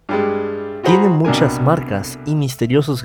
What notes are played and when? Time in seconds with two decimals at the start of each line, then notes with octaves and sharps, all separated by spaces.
0.09 G2 G3 G#3
0.83 F4 F#4 G#4 C5 A#5 B5
1.25 C2 B2 D4 A#4 G#5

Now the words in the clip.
Tiene muchas marcas y misteriosos